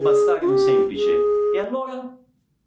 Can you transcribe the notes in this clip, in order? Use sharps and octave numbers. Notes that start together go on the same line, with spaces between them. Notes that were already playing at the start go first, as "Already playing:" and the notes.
G#4
F4
G4
G#4